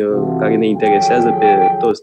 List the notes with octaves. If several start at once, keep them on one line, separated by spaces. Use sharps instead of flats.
C3 E3 A3 F4 F#4
D#2 F3 F#3 G#4 A4 G5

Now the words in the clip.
uh, care ne interesează pe toți